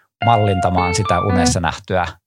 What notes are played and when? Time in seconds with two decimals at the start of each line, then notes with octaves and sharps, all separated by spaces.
0.22 F5
0.78 A4
1.05 D6
1.29 B3